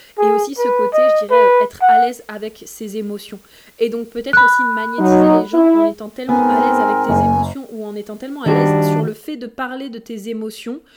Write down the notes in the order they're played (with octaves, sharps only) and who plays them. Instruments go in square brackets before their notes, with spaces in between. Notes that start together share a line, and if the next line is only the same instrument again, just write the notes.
[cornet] G#4
B4
D#5
B4
F#5
[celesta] B5 F#6
[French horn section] F#3 D#4
E4
[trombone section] G#2 C4 A#4 [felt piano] B3 [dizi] G#5
[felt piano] F#1 [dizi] G#5
[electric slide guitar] D#3 F#4 [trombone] G3 [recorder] D4